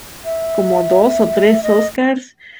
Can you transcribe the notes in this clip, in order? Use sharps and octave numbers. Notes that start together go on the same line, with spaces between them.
E5
D#5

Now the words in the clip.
como dos o tres Oscars.